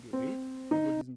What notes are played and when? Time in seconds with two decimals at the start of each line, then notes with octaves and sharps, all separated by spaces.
0.13 C4
0.71 D#4